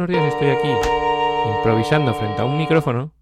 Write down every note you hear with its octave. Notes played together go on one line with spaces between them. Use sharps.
D3 A#4 A#5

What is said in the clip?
los días estoy aquí improvisando frente a un micrófono,